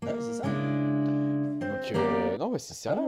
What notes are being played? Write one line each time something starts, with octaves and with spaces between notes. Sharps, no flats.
A#3
C#3 G#3 D4 E4 D5
C4 C5
A#3 B3 G4 D5 G#5 A#5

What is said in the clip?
Ah, mais c'est ça. hein. Donc, euh, non, ouais, c'est Ça sérieux.